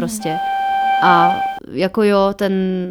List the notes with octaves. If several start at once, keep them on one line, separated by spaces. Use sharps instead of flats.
G5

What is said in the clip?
prostě. A jako jo, ten,